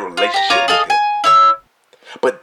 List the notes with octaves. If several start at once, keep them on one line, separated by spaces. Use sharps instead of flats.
F4
G4 A#5
F4 C#5 A#5 D6
G#4 A4 D#5 F5
G#5
E4 C#5 E6